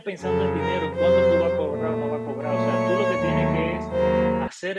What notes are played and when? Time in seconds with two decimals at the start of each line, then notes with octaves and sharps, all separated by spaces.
0.21 F2 C#3 F#3 A4
0.59 A#4
0.95 F2 C3 F#3 C5
1.70 A#2 A3
2.43 A#2 F#3 A3 C#5
3.17 D#2 D#3 F#3 A3
3.91 D#2 C#3 F#3 A#3 C5